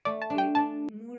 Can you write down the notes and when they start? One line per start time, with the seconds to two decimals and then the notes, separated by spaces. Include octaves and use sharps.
0.05 A3 D5
0.22 A5
0.30 D4
0.38 G5
0.55 D4 A5